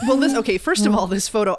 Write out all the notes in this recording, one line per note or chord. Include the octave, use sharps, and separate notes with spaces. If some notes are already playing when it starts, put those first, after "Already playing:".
C#4
G#3